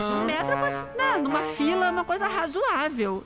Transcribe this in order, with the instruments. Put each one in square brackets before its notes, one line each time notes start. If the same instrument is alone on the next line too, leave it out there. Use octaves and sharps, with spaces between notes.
[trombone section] C3
C#3
D3
D#3
A3
A3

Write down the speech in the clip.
Aham. Um metro é uma, né, numa fila, é uma coisa razoável.